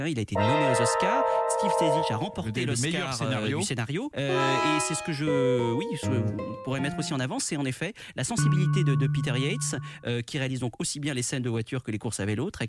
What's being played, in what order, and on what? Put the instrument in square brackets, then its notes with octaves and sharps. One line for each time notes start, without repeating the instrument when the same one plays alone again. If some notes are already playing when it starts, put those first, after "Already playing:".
[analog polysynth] A#4 C5 D#5 E5 A5 A#5
[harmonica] E4 [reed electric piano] F#4 [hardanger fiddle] D#5 G#5
[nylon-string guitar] B4
A#4
G#2
C5
F3
[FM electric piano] D3 C#6 F#6